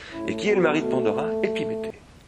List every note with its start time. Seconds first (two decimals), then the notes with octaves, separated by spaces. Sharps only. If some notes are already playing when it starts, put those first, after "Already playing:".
0.10 A2 C#4 E4
0.26 A3
0.42 F#3 G3 B3
0.58 G3 B3
0.74 B2 A3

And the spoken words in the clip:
Et qui est le mari de Pandora Épiméthée,